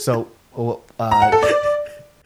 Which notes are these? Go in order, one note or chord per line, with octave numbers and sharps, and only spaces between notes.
A#5
F#5
A4
D5